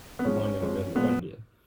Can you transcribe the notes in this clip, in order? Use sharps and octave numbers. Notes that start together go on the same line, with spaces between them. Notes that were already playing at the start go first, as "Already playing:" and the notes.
B3
G#1 G#2 F3 G#3 C#4
F2 F3 G#3
A#2 F3 G#3 B3